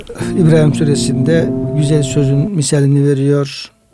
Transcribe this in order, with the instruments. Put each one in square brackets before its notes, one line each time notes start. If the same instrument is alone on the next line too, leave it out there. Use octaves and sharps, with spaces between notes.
[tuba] A#2 [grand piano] F3
[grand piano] F3
F3
C3
C3
C3
C3
C3
C3